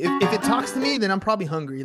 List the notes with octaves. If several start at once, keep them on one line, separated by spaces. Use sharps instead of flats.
C#4 F#4
B2 F3 F#3 G#4 D5 A#5
A#3 C#4 F#4
G3 B4
A4 B4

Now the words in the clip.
If, if it talks to me, then I'm probably hungry.